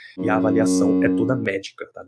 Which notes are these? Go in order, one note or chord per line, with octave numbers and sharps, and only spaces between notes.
F#2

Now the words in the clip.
e a avaliação é toda médica, tá?